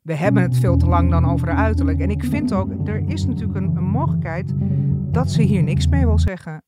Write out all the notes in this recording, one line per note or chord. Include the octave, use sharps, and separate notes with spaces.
B2 C#4
B2
E2 C#4
D4
E2
C#4
B2 D4
C#4
B2 D4
E2 C#4
D4
E2 C#4
D3 C#4
D3
B3
A3
F#2 B3
G3
F#2
D3
D3
F#3
F#2
F#3
F#2
D3
C#3 E3
C#3
F#2 E3
F#2
C#3 F#3
G3
C#3 F#3
F#2 F#3
F#2 E3
C#3 E3
C#3
F#3
E2
E3
E2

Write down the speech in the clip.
we hebben het veel te lang dan over de uiterlijk. En ik vind ook, er is natuurlijk een, een mogelijkheid dat ze hier niks mee wil zeggen.